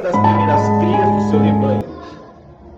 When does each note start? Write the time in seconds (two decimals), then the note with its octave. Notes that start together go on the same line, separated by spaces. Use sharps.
0.14 G#2 B5
0.24 A5
0.35 B5
0.54 G#3 A5
0.93 G#2 G#5
1.33 G#2 A4